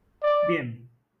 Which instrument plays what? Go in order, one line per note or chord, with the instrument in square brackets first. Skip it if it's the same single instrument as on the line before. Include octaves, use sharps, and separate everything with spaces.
[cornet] D5